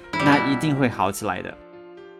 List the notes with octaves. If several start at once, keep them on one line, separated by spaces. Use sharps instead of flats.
E4
G3
B2
E4